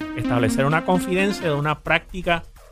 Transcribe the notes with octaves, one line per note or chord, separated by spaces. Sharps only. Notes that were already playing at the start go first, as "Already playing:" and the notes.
D#4
C4
A#3
C4
C4
D4
F4
D#4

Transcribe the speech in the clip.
establecer una confidencia de una práctica